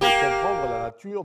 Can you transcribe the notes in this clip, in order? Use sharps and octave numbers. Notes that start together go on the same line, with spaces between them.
A#3 G4